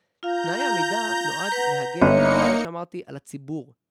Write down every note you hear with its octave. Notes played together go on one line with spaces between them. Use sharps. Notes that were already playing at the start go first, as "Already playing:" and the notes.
F4 F5 A#5 G6
B4 F#5
G1 A#3 D#4 C#5 D#5 E5 C#7